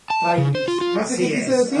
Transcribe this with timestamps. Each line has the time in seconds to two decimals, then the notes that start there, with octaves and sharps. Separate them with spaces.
0.10 A5
0.38 C#3
0.55 C5
0.68 F4
0.81 F4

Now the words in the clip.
trailers. No sé Así qué quise decir.